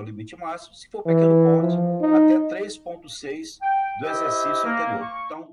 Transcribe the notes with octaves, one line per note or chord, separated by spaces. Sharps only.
E3
F3
D#4
G5
E4 G4 C5 D#5 E5
A#3
C#6